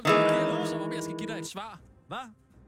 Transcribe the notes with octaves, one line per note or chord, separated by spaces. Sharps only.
D#3 E3 G#3